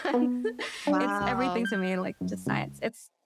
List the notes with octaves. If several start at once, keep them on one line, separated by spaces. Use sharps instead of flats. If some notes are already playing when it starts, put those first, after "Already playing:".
B3
D4
C#2
G6
F#2
C#2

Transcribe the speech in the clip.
wow. It's everything to me, like just science. It's